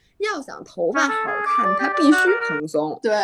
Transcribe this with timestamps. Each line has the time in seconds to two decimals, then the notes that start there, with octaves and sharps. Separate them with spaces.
0.95 C#4
1.09 A4
1.27 G#4
1.46 D6
1.65 D5
1.80 G4
1.94 D5
2.12 F#4
2.27 A#4
2.41 A#4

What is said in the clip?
要想头发好看，它必须蓬松，对。